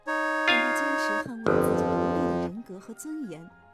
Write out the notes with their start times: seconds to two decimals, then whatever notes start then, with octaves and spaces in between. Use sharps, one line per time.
0.07 D#4 C#5
0.48 F4 F5 G#5
1.46 G1 F2 F3